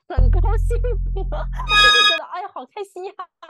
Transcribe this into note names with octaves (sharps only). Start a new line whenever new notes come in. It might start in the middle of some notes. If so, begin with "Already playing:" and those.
F1
D#6 G#6